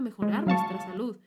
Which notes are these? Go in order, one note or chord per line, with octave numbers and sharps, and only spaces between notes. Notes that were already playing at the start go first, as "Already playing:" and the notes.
G#3
F#3 F5 A5 C#6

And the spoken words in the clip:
mejorar nuestra salud.